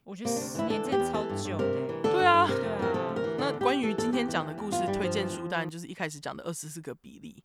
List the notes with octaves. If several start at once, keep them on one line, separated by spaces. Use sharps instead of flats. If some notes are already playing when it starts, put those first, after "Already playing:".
C3 A#3
D2 D4
E3 E4
D3 A4
E2
G4
E2
E3 A4
G2
G2
C3 A#4
D2
E3
D3 A4
G2
G2
C3 A#4
F2
E3 A#4
C3 A4
D2
A#4
E3
D3 A4
E2
G4
E2
E3 A4
E2 A4
E2 G4
E3
E2
E2
E3 F4
G2 G3
G2 F3
E3
F2